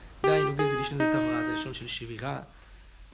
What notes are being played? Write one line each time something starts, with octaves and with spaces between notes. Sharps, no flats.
G4
G#4
D#4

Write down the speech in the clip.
די נוגה זה לשון דתברא, זה לשון של שבירה.